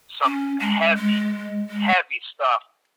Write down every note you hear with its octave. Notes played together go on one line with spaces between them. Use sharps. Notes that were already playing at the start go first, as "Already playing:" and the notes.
C#4
G#3
G#3
G#3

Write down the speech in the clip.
some heavy, heavy stuff